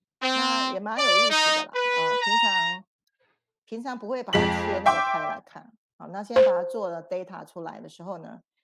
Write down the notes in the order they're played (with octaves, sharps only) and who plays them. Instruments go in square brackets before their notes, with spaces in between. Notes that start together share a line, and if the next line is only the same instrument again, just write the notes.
[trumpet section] C4
D5
D#4
B4
A#5
[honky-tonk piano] F2 G#3 B6 F#7
E5 G5 C6 D6
[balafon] C5